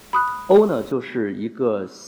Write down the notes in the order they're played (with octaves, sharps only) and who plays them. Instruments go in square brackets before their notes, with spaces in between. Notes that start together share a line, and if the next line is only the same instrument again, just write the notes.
[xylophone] B5 D#6 F#6